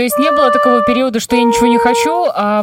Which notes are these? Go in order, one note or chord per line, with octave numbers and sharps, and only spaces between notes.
D5
A#4